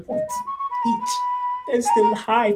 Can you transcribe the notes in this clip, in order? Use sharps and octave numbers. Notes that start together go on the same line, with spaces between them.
D#5
B5
C#6
C#6
B5
A#5
B5
G#5
A#5
A#5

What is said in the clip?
points each. That's still high